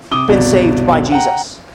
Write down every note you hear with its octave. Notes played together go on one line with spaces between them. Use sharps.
C3 D6 D#6 G7
G1 C2 B2 D5
F#5 G5 A#5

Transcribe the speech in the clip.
been saved by Jesus?